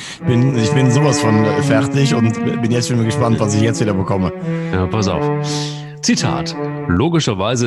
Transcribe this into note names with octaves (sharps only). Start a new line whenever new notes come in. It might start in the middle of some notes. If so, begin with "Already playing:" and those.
E3
D3
C#3
A#3
A#3
E3
D3
C#3
E3
F#3
E3
F#3
D3
E3
D3